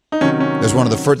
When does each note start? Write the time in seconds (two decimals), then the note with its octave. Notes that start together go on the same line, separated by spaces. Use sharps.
0.12 D#4
0.21 C3 D#3 F#3 C#4
0.40 C#4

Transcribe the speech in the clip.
That was one of the first.